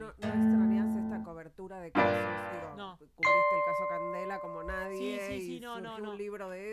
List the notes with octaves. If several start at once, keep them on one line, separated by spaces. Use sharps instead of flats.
F2 A2 A3
G2 A#2 D4
D5 C6 C7